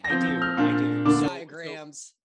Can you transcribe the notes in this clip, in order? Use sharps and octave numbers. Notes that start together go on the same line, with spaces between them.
A#6
F3 C4 G6
G6
F6
A#2 A#3 D4
D3 A#3 D4 D6